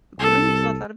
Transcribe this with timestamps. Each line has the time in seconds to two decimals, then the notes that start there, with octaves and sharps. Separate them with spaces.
0.19 C2 A4